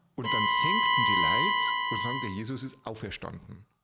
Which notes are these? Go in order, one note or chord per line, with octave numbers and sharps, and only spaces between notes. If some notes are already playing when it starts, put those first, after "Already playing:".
B5 C6